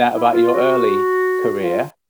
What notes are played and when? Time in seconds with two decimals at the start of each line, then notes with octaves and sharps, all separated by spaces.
0.13 E4
0.33 F4
0.54 F#4
1.58 F4